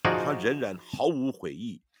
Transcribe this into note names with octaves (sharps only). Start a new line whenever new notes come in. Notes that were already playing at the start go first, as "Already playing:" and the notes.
F3 D#4 F#4 G#4 D5